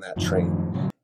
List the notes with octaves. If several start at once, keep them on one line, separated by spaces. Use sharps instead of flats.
F#2 A2 D#3 F3
A2 D3 F#3 C#4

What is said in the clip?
that train.